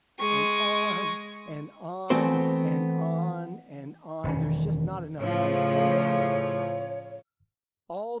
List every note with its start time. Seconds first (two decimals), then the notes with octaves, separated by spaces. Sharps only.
0.20 G#3 C#6
2.10 E3 A3 B3 C4 F#4 C5
4.24 E1 D#3 C#4
5.20 A2 C#3 F3 C#5